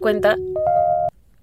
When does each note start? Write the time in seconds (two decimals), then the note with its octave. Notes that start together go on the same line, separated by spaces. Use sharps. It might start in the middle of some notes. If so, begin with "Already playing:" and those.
Already playing: F#4
0.56 D#5
0.67 F5
0.76 D#5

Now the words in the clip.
cuenta